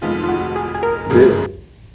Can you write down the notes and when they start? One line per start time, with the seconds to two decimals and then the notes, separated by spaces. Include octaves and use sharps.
0.01 F1 F2 D#3 G#3 B3 F4
0.24 F4
0.29 F#4
0.56 G#4
0.75 G#4
0.83 A#4
1.10 F#1 F#2 C#3 G#3 G#4